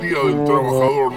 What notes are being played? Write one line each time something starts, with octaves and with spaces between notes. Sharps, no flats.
D3
C3